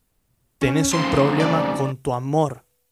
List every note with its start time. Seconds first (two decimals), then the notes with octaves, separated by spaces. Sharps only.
0.62 C#4
0.93 F2 C#3 C6
1.40 D4 D5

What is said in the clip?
tenés un problema con tu amor